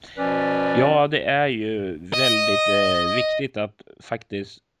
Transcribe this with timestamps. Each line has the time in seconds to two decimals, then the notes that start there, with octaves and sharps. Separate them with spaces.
0.17 B2 F3 C#4 B4 D5
2.14 D#5